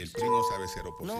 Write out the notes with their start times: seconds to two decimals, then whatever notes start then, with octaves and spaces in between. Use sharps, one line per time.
0.15 A#4
0.21 A5
0.28 B5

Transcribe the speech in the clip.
Y el PRI no sabe ser No. opositor.